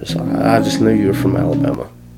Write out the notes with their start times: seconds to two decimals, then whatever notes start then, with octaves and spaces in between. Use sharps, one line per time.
0.09 E3 C4
0.25 G#3 C#4
0.41 E3 C#4
0.57 E3 C4
0.73 G3 C#4
0.89 E3 D4
1.05 B2 D#4
1.20 B2 D4
1.37 D#3 D4
1.53 D#3 C#4